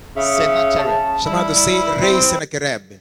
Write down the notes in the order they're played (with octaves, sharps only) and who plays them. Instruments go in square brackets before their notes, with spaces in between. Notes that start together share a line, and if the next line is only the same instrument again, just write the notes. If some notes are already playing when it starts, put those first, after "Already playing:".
[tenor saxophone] C#3 [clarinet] E5
[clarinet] A5
[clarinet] G3 [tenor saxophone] E4
[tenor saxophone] C4 [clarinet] E4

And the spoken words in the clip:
Sennacherib, Chamado Se- rei Senaquerib.